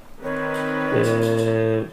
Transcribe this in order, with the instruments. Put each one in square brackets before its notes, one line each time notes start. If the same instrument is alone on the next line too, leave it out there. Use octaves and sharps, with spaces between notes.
[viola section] D#3 C4 B4 [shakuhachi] C#5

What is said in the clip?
É...